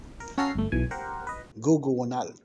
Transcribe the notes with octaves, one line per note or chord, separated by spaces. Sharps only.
A#4
C#4 F#4 A4 F5 A#5 C7
G1 A3
B1 E3 G#5
G4 A#4 C5 F#5
B4 D#5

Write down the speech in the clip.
Google will not